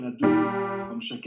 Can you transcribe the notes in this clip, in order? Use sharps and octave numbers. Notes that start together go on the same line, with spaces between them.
A#2 G3